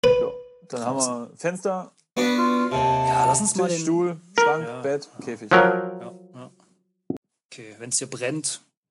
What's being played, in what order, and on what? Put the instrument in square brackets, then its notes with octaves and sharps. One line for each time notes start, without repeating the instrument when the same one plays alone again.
[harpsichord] B4
[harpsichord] B3 D4 F#4 [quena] B4
[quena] F4
[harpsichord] D#2 C3 [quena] A5
[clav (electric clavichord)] A#4
F3 F#3 A#4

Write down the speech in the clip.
Ja, dann haben wir Fenster, Ja, lass uns mal Tisch, den. Stuhl, Schrank, Ja, Bett, ja. Käfig. Ja, ja. Okay, wenn es dir brennt,